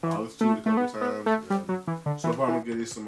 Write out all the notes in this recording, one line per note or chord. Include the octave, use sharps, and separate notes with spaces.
E3
A3
A3
B3
B3
A3
G3
F#3
E3
D3
E3
E3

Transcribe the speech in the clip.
I listened to it a couple times. Um, so far, I'm gonna give you some.